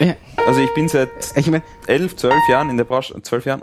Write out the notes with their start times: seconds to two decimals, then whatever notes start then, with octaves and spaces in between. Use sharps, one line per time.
0.38 A#4
2.31 A#5